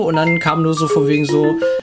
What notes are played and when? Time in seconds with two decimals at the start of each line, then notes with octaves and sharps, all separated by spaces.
0.14 A#5
0.27 C7
0.47 D#6
0.77 D6
0.90 G#4
1.13 D#7
1.29 F4
1.44 E4
1.62 C5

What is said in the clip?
Und dann kam nur so von wegen so,